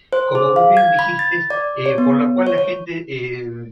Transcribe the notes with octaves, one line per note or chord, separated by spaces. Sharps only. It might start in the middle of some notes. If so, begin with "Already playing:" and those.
C5
G#4
F5
G#6
B5
A6
D5
C#5
B3
C#5
C#5